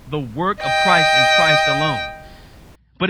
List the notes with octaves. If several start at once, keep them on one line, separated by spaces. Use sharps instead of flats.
D#5 G5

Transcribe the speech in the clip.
the work of Christ and Christ alone, but